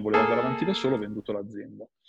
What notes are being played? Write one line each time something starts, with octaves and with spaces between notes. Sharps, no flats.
A#3 G#4 A4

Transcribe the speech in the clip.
volevo andare avanti da solo, ho venduto l'azienda.